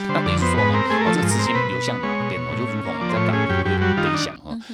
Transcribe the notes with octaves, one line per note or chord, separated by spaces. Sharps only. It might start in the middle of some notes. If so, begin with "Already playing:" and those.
Already playing: G3
D3 C5
F2 D5
B3 C5
G#2 B4
C4 A#4
A3 G#4
A#4
F3 A4
G#2
A#4
C4
A#4
B2 B4
B2
B3
G#3 C#5
B2
B2
A2
C#4
A#3
F3 D5
C5
A2 C#5
C#4 G#4
F#2 G4
F#2 G4
G3 F#4
D#3 F4
D#4
D4